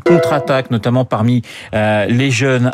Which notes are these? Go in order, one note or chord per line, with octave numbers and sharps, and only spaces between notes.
F4 B4 E5 F5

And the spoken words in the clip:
contre-attaque, notamment parmi les jeunes.